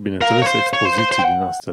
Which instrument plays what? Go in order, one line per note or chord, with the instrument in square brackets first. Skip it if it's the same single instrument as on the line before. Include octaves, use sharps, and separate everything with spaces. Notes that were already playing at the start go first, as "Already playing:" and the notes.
[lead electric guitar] A#4 [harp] F5
[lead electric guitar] C#5
C5
C#5
C5
C5
C5
[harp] G5
F#5